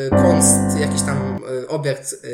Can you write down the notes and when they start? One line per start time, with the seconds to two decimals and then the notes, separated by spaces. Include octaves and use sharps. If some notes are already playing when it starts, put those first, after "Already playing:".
0.12 G1 C4 D5